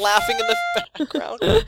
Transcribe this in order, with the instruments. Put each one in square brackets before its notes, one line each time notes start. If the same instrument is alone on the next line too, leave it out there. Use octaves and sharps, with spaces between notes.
[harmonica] F5
G5
F5